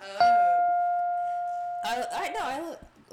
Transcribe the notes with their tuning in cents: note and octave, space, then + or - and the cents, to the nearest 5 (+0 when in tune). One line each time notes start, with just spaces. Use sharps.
F5 +15